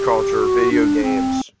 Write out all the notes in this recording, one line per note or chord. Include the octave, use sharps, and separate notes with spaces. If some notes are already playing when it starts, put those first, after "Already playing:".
Already playing: G4
F#4
D4
C4